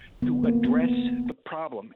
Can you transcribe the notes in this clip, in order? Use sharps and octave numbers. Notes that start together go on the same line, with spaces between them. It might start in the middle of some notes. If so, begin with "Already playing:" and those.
D3 F#3 A#3 B3
A#3
B3